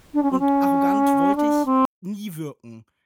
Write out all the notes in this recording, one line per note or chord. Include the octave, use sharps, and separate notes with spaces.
D4
C#4
C4
C#4
D4
C4